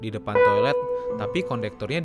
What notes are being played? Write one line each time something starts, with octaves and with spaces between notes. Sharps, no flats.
B4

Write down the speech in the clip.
di depan toilet, tapi kondekturnya